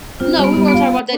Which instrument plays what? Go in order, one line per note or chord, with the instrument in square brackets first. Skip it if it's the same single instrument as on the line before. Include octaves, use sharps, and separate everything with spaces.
[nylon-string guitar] C4 [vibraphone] F4
[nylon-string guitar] G3
[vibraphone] B3
[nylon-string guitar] G3
[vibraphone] B3
[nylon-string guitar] F4